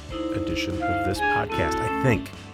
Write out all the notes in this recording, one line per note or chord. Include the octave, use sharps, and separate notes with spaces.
D#4 E4 C5
F5
D4 G#4 G#5
C4 E4 F#4 A4
A3 C#4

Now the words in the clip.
edition of this podcast. I think,